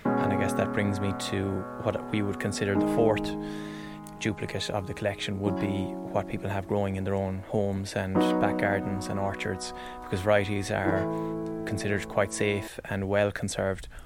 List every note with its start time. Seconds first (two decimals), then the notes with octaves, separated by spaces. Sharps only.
0.05 B2 G#3 C#4
2.75 D#3 G#3 D#4
5.45 F#3 C#4 E4
8.15 F#3 B3 D#4 F#4
10.84 A2 E3 A3 E4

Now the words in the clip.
And I guess that brings me to what we would consider the fourth duplicate of the collection would be what people have growing in their own homes and back gardens and orchards because varieties are considered quite safe and well conserved